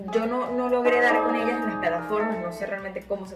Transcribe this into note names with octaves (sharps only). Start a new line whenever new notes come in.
G#4 E5
D#4 G#4 C5 D#5
D#4 G#4 D5
G#5 A#5
A#4
A4 E5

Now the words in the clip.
Yo no, no logré dar con ellas en las plataformas, no sé realmente cómo se